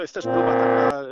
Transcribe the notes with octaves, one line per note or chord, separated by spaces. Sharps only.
A#2 C4